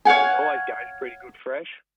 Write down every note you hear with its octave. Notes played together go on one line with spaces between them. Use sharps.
C#5 F5 F#5 G#5